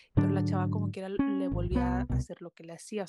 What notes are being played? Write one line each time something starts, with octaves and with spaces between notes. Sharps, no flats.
G#2 D3 F#3 D4
C#4
G#1
C2 B3
C2 B2